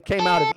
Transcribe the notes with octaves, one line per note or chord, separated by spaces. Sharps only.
A4